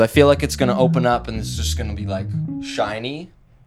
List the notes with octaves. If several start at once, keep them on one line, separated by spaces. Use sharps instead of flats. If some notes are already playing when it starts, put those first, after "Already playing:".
F2
D2
G3
E3
A#1
B1
D#2
D#1
G2
G#2
D#3
C#4